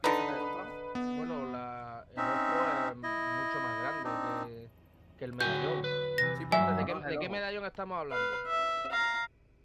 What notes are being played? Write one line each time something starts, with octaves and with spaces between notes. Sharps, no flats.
D3 D#4 B4
B3
C4 C#4 D#4 E5
E4 D#5
C4 D4 D#4
D3 F#3 F#4 G5 G#5 G6
B4
C3 E3 A#6
G2 F#3 E5 G#5
B4 F5
E5
F5 A#5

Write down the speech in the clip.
pieza que Eh, encontramos. Bueno, la- el ojo es mucho más grande que, que el medallón. Sí, pero ¿De qué, de medallón estamos hablando?